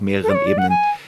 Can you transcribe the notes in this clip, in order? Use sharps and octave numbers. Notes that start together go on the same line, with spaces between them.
A4
D5
C#5
D5
F#5
G#5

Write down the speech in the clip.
mehreren Ebenen,